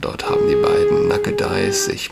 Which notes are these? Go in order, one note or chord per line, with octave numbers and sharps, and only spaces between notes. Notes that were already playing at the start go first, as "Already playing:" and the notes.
G#4
G4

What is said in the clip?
Dort haben die beiden Nackedeis sich